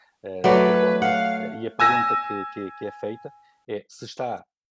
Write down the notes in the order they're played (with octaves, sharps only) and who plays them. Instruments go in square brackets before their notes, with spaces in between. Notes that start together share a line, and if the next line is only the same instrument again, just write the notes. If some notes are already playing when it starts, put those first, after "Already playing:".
[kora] F#3 A3 D5 [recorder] B4
[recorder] F5 [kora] F#5
[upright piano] G#5 E6 A#6